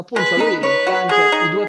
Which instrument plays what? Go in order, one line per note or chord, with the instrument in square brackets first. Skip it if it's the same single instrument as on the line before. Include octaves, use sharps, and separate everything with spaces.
[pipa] G#3 [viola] B4
[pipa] D#4
[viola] B4 [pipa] C#5
[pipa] F#4
[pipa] G#3 [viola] G#4
[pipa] D#4